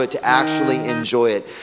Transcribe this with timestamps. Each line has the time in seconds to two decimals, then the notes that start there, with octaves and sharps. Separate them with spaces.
0.24 D#3
0.86 D#4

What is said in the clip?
it to actually enjoy it.